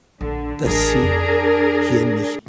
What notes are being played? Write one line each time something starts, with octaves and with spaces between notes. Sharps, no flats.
A#1 D3
A1 G#3 D4 G#4 A#4
F2